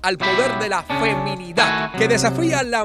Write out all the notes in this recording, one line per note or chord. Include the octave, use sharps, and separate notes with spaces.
B1 F#3 E4 G4 B5
C#3 C#4 D4
D#3 A3 E4 F#4 G#5
C3 F#3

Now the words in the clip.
al poder de la feminidad, que desafía la